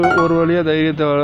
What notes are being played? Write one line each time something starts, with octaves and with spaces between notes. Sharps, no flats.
F#5
F6
C#6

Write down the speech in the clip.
ஒரு வழியாக தைரியத்தை